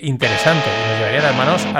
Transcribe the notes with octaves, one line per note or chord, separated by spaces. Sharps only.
A4 C#5 D#5 E5 G5 G#5
E2 G#2 A3 D#4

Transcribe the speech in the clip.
interesante y nos llevaría las manos a